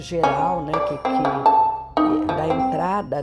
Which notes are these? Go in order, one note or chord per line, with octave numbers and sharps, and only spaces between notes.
C#4
D5
C4
C#3
A5
D#4
F3
C4